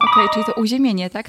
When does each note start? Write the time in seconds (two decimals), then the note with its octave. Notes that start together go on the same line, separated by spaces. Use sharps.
0.01 D6
0.07 B5
0.12 D#6
0.18 A#5
0.24 D#5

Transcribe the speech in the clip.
Okej, okay, czyli to uziemienie, tak?